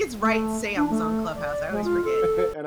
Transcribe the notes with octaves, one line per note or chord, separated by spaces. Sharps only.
A3
D4
A3
D5
G#3
F4
A4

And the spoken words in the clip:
it's Right Sam's on Clubhouse. I always forget. and